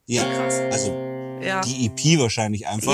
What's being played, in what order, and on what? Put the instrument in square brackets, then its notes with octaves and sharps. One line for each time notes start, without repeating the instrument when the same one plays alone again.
[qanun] C3 A#3 C#5